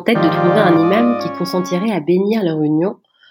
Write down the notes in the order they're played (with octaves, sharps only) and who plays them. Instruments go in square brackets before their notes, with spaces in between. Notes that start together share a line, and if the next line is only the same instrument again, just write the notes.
[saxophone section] G#2 F4 D5 [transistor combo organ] D#3 F3 G4
[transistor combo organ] D#5
C#4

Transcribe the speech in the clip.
tête de trouver un imam qui consentirait à bénir leur union